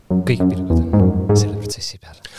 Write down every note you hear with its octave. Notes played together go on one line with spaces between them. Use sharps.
F#2
F#2
E2
G#2
F#2
G#2